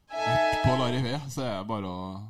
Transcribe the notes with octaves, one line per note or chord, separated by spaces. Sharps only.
D#4 A4 E5 G#5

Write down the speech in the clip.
bedt på Larry V, så er det bare å